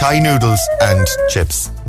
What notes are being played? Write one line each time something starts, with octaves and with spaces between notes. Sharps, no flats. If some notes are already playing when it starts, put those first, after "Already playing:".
Already playing: F5
F#5
F5
E5
D#5
D5
C#5
C5
C5
C#5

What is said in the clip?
Thai noodles and chips.